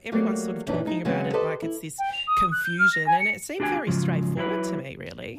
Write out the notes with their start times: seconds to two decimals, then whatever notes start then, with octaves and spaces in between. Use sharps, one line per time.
0.12 F#3 G3 A3 A#3
0.66 F#2 A#2 E3 D4 D#4
0.85 G#3 D#4 E4
1.05 C#3 F#3 G#3 B3 C4
1.33 G4 A4 B4 C5 D#5
1.62 E4
1.98 G5
2.13 F7
2.27 D#6
2.52 F#6
2.64 G6
2.78 F6
2.92 A#6
3.06 G#5
3.19 C#7
3.60 D4 F#4 G4 D5 G#5
3.87 G#2 C#3 F3 F#3
4.37 F#3 E4 A4 B4